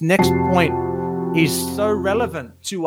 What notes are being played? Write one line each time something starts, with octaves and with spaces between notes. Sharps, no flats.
F2 C3 F#4 G4 A5 C7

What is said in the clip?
next point is so relevant to